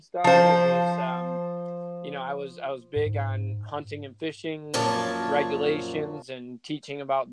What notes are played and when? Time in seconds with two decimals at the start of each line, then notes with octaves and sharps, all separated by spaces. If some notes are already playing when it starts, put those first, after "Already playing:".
0.24 F3 C5
2.96 G#2
4.74 F#2 A#2 F3 C#5 A5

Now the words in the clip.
stuff, it was um, you know I was I was big on hunting and fishing regulations and teaching about